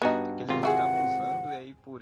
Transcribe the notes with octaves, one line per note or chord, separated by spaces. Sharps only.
G2 B3 D#4 F#4 G#5
G#1 C3 F4
E3 F#4 G#4 F#5